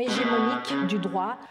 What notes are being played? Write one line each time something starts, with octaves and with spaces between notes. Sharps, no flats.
B2
C#3
B2
C#3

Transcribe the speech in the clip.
hégémonique du droit